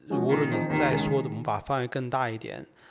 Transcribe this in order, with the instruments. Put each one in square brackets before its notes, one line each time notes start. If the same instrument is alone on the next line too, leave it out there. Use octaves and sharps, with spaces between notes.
[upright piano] F3 G#3 C#4 F#4
[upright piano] A#2 [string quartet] D#3
[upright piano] F3 C4 D#4 G#4
[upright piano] D#2 [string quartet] D#3
[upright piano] C#3 G#3